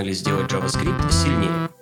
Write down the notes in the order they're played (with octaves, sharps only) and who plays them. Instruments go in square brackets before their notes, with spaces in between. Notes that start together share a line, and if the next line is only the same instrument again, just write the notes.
[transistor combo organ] D3
C3
C3
C3
[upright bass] G2 [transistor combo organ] C3
[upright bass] F2 [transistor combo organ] C3
[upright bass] E2 [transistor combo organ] D3
[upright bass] F2 [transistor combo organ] E3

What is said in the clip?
ли сделать JavaScript сильнее?».